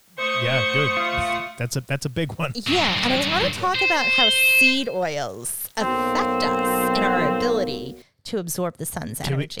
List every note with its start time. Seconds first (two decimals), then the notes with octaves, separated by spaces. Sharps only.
0.18 A3 C5 F#5 C#6 D#6
0.97 F4
2.67 G2 F#3
3.75 C5
5.81 B1 F#3 A#3 C4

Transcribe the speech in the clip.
yeah, good. that's a that's a big one. Yeah, and That's I want to talk about how seed oils affect us and our ability to absorb the sun's Can we energy.